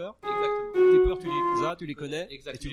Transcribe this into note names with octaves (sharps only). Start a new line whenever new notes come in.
G#4
F#4
F4